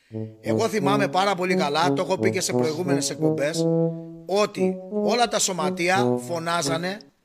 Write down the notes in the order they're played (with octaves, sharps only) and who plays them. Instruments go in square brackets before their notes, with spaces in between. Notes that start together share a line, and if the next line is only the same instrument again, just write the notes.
[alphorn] A2
A2
C#3
F#3
C#3
A2
B2
C#3
D#3
E3
F#3
G#3
F#3
B2
C#3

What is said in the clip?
Εγώ θυμάμαι πάρα πολύ καλά, το έχω πει και σε προηγούμενες εκπομπές, ότι όλα τα σωματεία φωνάζανε